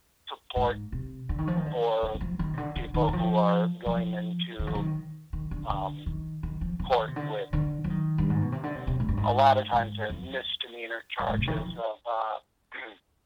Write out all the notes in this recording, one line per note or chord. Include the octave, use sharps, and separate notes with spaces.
G#2
C3
D3
D#3
F3
D#3
D3
D#3
D#3
F3
D#3
C3
D3
D3
D#3
D#3
F3
F3
D#3
F3
D#3
D#3
D3
D3
D#3
D#3
F3
D#3
C3
D3
D3
F3
D#3
G2
G#2
B2
C3
D3
C3
C3
G#2
G2
G#2
G#2
F2
G2
G#2
C3
D#3
F3